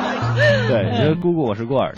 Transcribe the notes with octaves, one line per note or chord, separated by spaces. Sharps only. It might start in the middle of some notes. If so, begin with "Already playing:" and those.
Already playing: G#3 B3
A#2
G#3
G#2
F3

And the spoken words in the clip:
对，因为姑姑我是过儿。